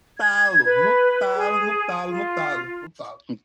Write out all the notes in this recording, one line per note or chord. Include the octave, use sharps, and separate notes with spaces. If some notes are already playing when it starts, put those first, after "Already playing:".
G#6
B4
G#4
F4